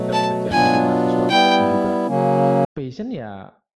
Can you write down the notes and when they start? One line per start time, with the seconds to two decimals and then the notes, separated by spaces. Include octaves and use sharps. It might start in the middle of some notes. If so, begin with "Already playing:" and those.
Already playing: B2 F#3 A3
0.13 A5
0.51 B2 F#3 B3 D4 F4 G#5
1.29 G3 B3 E4 G5
2.07 C#3 F#3 A#3 C#4